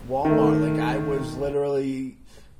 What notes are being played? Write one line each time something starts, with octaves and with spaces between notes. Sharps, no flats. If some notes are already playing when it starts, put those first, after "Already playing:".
D#3 A3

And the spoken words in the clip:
Walmart. Like I was literally,